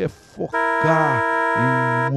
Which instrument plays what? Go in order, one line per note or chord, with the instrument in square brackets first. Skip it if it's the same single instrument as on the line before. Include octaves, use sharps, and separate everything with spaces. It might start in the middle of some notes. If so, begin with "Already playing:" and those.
[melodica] E4 A#4